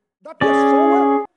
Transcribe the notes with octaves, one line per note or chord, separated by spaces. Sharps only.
C#4 G#4 D5